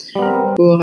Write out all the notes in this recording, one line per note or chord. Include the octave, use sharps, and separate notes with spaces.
G3 B3 C4 A#4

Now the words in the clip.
pour